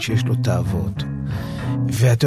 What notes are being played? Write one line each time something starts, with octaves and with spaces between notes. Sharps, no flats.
B2 C4
E2 G2 E3 A3
D2 C#3 G#3
D#1 A1 F#2
D#1 B2 C4 C#4